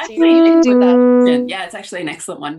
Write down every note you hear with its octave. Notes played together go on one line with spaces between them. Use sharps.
E4
B3